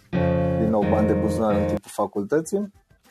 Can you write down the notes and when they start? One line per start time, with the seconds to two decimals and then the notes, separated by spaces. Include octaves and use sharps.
0.13 F2 C#3 F3
0.82 F2 D#3 G#3
1.50 F2 D#3 G#3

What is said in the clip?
din nou bani de buzunar în timpul facultății.